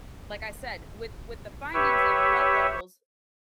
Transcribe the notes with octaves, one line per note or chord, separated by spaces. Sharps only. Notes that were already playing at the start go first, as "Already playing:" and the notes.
G4 B4 C#5 E5